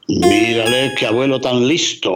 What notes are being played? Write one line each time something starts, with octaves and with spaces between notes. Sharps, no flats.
F4
G#5